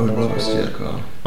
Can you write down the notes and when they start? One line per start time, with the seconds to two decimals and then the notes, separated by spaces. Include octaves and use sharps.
0.08 A2
0.16 B2
0.25 E3 A3 E4 A4
0.36 G#2
0.47 A2